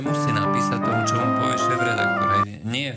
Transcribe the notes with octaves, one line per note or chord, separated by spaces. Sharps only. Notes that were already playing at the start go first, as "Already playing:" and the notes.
D3 D5
G3
A2 D#5
F5
D#5
C4
F4 D#5
F5
G3 F5
D5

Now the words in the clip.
musí napísať tomu, čo mu povie šéf-redaktor. Aj, nie